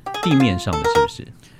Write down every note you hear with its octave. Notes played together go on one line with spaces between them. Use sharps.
G4
G#4
A4
G#4
F4
A4
A#4
A#4